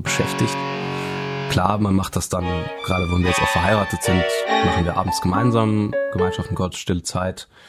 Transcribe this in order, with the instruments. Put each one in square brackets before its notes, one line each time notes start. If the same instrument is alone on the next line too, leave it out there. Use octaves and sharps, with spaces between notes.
[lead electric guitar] C#3 F#3
[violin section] C#4 A#4 D#5
D6
C#5 G5 A5 B5 D#6 A#6
G5 A5
F#4 A#4 D5 E5
A3 C#4 G4 G5 A#6
[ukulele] A5
C#4
C#5
A4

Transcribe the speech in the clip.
beschäftigt. Klar, man macht das dann, gerade wenn wir jetzt auch verheiratet sind, machen wir abends gemeinsam Gemeinschaft mit Gott, stille Zeit,